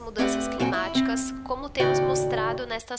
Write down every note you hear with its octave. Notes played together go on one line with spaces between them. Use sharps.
A3 C4 G4 B4 D5 F#5
A#2 F#3 C4 F#4 G5 G#5
E4
C4
D#2 A2 C#3 F#4 D5 G5